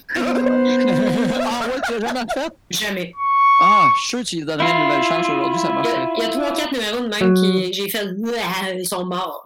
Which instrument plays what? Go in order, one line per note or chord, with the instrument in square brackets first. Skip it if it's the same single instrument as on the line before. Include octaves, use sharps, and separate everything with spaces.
[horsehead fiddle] B3 C5
[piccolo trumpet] C#6
[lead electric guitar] E4 F4
[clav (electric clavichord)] F#3